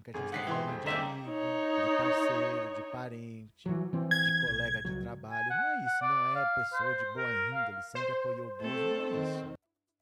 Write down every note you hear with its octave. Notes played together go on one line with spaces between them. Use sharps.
G1 G#4
G#2 C3 G#3 F#5 B6 C7
E3 C6
F2 C4
C#3 G3 A#3 D#4 C5 E5
D#4 C#5
E3 F#3
E3 C4
G#6
B1
C#2 F#3
G#5
F#5
F#5
D5
F5
C5
A#4
F5
C5
A3 C4 A4
D#3 C4